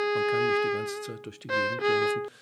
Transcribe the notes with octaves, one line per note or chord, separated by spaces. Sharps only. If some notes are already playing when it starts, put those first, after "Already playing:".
Already playing: G#4
C5
G#4